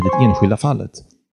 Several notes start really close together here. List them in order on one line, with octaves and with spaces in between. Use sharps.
C6 C5 C#6 G#5